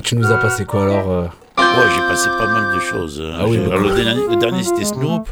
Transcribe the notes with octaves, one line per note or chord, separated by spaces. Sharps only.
F#4 B4 F6 F#6
D5 A#5 D6
E4 G4 D#5 E5
C4 F4 D6 G6
F3
F#3
G4
G3
G#4
F4
F#3
F4
G#3
C3
A3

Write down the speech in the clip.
tu nous as passé quoi alors euh, Ouais, j'ai passé pas mal de choses. hein. Ah oui, alors, le dernier, c'était Snoop.